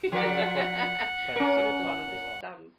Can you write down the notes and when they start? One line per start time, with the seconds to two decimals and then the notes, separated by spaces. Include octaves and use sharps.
0.12 F3 A#4 D5 F#5
1.36 C#4 A#4